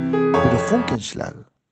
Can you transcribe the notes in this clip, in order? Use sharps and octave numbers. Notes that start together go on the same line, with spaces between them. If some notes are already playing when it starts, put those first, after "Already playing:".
Already playing: C3 E3
G#4
F2 C#5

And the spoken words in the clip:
Pero Funkenschlag,